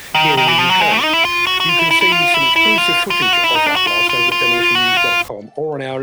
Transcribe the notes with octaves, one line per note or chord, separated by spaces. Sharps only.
D#3
D#3
E3
F3
F#3
G#3
A3
D#4
E4
F4
F#4
F#4
F4
E4
E4
E4
F4
E4
E4
F4
F4
F#4
F4
E4
D#4
D4
F#4
F4
F4
F4
F#4
F4